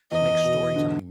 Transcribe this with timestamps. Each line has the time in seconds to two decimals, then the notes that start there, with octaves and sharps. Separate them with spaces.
0.12 E2 D#5
0.28 E2
0.44 B2
0.60 E2
0.76 D3